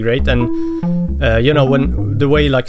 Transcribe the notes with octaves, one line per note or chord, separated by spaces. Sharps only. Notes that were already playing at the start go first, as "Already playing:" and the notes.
C#2
E4
F3
C#2
C#3
B3
B1
G#2
C2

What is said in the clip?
great. And uh, you know, when the way like